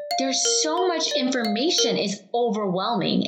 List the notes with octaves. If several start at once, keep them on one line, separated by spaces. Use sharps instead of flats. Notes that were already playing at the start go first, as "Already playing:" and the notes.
Already playing: D5
F5
A#4
A#4
D5
F5
A#4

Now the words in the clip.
There's so much information, it's overwhelming.